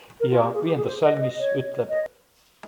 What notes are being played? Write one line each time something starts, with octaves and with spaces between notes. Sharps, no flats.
A#4
F4
G4
G#4
G4
G#4
C5
D#5
D#5
C#5
D#5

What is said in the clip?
ja viiendas salmis ütleb,